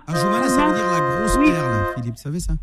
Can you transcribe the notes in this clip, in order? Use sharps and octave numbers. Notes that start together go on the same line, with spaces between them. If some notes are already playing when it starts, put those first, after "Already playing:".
F4 C5 D#5